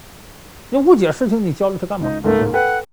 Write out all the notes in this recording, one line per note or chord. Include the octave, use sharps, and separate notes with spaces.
C#2 D#4
C#2 G#2 A3 A#3
A4 B4 F#5 G5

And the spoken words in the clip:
你无解事情，你焦虑它干嘛？对，